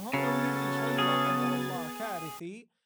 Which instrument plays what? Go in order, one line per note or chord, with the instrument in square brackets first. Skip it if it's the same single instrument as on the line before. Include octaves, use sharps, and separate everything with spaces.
[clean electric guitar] C#3 [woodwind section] F#3 C#4 A4 [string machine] B3 A6
[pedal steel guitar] G#4